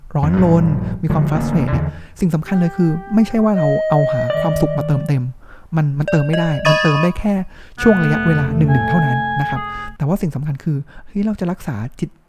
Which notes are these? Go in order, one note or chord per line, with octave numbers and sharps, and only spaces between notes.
F2
A#1 G2 F3
D1 D3 F3 G#3
A1 D3 A#3
E2 D3 E3
G4
D#5
D#3 D5
D5
D#5
D#5 B5 C#6 D#6 A6 D#7
F1 A3 B3
G#5
G#4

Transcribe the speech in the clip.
ร้อนรนมีความฟรัสเตรตเนี่ยสิ่งสำคัญเลยคือ ไม่ใช่ว่าเราเอาหาความสุขมาเติมเต็มมันมันเติมไม่ได้ มันเติมได้แค่ช่วงระยะเวลาหนึ่งหนึ่งเท่านั้นนะครับแต่ว่าสิ่งสำคัญคือเฮ้ยเราจะรักษาจิต